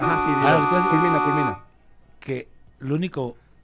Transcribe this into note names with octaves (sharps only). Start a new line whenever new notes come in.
D4 F#4 D6 D#6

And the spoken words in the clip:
Ajá, sí, Ah, lo que te iba a decir- Culmina, culmina. que lo único